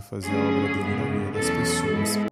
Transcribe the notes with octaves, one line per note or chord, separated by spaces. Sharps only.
D3 F#3 A3 C#4 G#4
F#2 C#3 G#3 B3
E2 B2 F#3 C#4 A4
G#2 G#3 B3 E4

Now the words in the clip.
fazer a obra dele na vida das pessoas.